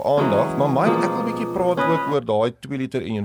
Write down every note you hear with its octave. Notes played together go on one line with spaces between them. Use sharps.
E3 F#3 G#3 C#4
B2 F3 G#3 A#3
C#4 B4 D#5